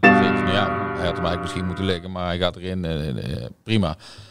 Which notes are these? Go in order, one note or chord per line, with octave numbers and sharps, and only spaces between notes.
G2 B2 F5 A6 E7